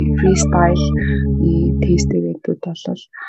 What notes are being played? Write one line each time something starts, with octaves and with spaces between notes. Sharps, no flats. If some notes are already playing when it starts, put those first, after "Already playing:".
Already playing: D2 D3 A3
G#5
F#5
E5
D5
D2 C#3 G#3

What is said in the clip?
фристайл тест ивэнтүүд бол